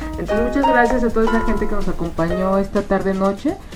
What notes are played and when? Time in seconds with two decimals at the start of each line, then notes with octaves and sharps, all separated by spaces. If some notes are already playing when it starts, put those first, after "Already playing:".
0.01 D#4
0.29 F#4 G#4 D#5
0.63 D#5 A#5
1.27 F4 A4 B5
2.30 G#4 D#5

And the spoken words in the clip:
Entonces muchas gracias a toda esa gente que nos acompañó esta tarde noche